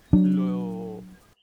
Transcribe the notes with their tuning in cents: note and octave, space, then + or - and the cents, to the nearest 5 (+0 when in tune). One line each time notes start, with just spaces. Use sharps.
F#3 +0 D4 +5